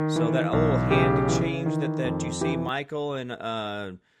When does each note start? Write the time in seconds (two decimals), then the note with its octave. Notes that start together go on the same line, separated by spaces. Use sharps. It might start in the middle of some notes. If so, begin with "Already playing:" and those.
Already playing: D#3
0.16 E3
0.53 B1
0.91 C#3 G4
1.29 E3
1.66 D#3
2.04 F2
2.41 E3 G4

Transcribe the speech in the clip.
So that little hand exchange that, that you see Michael and uh,